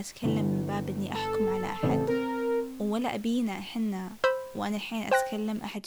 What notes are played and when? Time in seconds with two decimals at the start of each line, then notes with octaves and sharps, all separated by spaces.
0.23 G1 D3 E3
1.15 A4
1.83 A1 C#3 C4
2.07 C4 A#4
4.24 C5 B5 E6 G6
5.11 C5 G5 F#6 A#6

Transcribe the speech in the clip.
أتكلم من باب إني أحكم على أحد ولا أبينا إحنا وأنا الحين أتكلم أحد